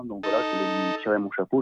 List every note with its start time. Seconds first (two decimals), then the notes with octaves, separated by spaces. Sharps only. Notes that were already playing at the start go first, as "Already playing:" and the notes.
0.23 D#4 A4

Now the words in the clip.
hein. donc voilà, je voulais lui tirer mon chapeau.